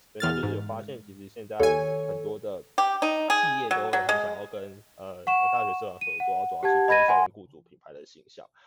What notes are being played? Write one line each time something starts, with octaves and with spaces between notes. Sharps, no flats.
E2 F6 A6
G#2
D#2 A4 C#5 G#5
G4
D#4
G#4
F#3
F#3
G#3
F#5 C#6 E7
D#7
F#5
G4 F#5 A5 G#6
D#5 B5 G#6 A#6 D#7
F#5 G#5 C6